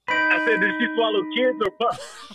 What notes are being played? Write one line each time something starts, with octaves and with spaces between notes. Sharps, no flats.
D#4 B4 B5 D7